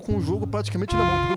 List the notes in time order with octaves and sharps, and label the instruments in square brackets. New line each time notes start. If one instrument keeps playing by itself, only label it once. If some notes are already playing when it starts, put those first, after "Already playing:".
[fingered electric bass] F#2 A2 C#4
G#2
[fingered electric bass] C2 F#2 C#3 [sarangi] F4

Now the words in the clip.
com o jogo praticamente na mão, porque o